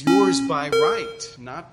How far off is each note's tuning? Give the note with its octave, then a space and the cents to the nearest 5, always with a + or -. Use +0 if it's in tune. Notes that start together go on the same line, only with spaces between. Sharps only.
C#4 -15
A#4 -30